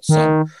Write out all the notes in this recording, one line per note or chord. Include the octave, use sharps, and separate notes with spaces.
D#3